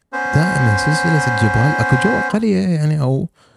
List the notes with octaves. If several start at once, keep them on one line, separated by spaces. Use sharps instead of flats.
B3 C#4 C5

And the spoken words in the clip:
دائما سلسلة الجبال. أكو جوا قرية يعني أو